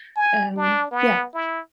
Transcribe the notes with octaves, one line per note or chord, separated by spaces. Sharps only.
G#5
D4
B3
E4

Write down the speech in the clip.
ähm, ja,